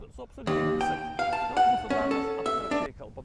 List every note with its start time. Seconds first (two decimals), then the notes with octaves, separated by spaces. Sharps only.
0.47 D#2
0.81 G5
1.19 F5
1.33 A5
1.57 F#5
1.90 C#4
2.11 A4
2.46 E5
2.71 D4